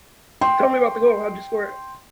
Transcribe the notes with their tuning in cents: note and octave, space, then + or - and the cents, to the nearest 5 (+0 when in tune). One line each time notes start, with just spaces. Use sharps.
G5 +0 C6 +0